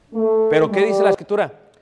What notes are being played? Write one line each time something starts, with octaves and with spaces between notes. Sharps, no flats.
A3
G3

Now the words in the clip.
Pero ¿qué dice la escritura?